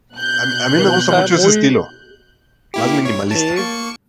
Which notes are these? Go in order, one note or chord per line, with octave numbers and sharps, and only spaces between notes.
B2 F#6 G6
A#3 E4 G4
C#5
A5
A#3 C#6 C#7